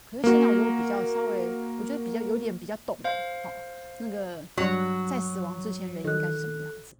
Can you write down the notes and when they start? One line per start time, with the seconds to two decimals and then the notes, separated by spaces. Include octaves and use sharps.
0.24 A#3 F#4
3.04 C5 F5
4.58 G2 F#3 C#6
6.04 D#3 A4 F#6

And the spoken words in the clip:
可是现在我就比较稍微，我觉得比较有点比较懂了。好，那个在死亡之前人应该是什么样子？